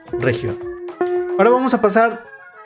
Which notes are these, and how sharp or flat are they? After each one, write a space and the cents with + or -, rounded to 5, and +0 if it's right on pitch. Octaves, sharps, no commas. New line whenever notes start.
F4 +20
F4 +40